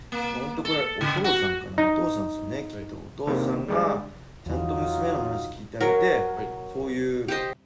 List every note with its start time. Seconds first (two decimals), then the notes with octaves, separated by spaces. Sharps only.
0.12 A#3
0.65 A4
1.01 C#3
1.24 F#4
1.78 D#4
3.27 C3 D#3 A#3 C4 D4
3.68 G3 G#3 D4
4.46 E2 E3 F#3 D#4 F4
5.80 F#3 A#4
7.28 G4 C5 D#5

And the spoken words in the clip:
まあ、本当これお父さんかな？お父さんですよねきっと、お父さんがちゃんと娘の話聞いてあげて、はい。そういう